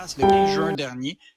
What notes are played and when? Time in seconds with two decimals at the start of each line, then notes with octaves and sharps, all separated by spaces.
0.22 G3 G5